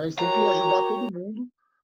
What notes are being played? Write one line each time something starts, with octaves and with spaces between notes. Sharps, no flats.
F#4 G4 A#4 C#5 A#5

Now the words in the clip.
A gente tem que ajudar todo mundo